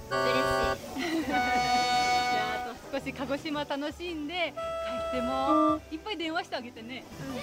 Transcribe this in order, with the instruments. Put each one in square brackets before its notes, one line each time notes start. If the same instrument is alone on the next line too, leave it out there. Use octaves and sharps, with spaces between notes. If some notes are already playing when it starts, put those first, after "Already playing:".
[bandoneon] C3 G4 C#5 F#6 G6
[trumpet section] B3 F#5
[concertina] E5
[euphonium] D#4 [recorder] D6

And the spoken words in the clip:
嬉しい。じゃああと少し鹿児島楽しんで帰ってもいっぱい電話してあげてね。